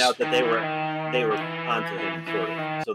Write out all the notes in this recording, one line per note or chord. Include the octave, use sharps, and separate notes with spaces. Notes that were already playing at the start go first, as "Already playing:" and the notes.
D#3
E3
D#3
D#3
E3
E3
E3
D#3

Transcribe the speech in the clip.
out that they were they were onto him, sort of. So